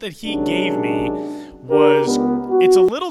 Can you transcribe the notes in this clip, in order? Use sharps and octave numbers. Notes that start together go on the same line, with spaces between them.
C3 D#3 F#3 G#3 C#4 D4
D4 G4 A#4
C#2 B3
F#4